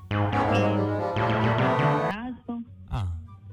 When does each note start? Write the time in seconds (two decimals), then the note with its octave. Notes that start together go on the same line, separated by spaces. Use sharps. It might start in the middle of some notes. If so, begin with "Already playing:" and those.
0.11 G#2
0.32 G#2 B3 C#4
0.39 A2
0.46 G#2 A#3 C4
0.60 F#3 G#3
0.74 G3
0.86 G#3
0.97 F3 G3
1.16 A2 F3 G3
1.30 A2
1.37 G3 A3
1.44 A#2
1.58 C3 A3 B3
1.79 D3